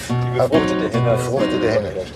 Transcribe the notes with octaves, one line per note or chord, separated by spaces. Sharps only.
B2
F#3 C4 D#4
B2
F#3 C4 D#4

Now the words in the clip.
Die befruchtete Henne. Die befruchtete Henne.